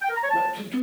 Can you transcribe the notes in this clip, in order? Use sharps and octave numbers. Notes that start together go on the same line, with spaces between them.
G5
A#4
A#5
C#5
A5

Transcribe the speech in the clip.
Bah, tout, tout,